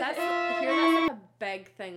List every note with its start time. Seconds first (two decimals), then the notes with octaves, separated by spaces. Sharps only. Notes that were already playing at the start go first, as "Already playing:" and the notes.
0.17 F4 E5
0.67 E4 C#6